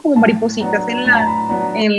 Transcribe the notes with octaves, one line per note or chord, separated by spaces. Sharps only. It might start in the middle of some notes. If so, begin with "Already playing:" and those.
A2 A5
F#3 B3 D4 A#5
A2 A#5
A5
A#5
B5
F#3 B3 D4 A#5